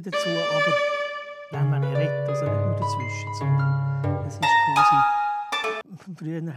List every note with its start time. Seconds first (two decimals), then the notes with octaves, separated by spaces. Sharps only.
0.13 D5
1.53 C#3
1.82 B4
1.95 D5
2.28 G#4
2.46 G#2
2.82 B5
3.00 C7
3.27 B5
3.41 C#3
3.59 F6
4.04 G2
4.43 A5 A#5
4.76 G#5 D#6 F6
5.52 A5 D6
5.64 A3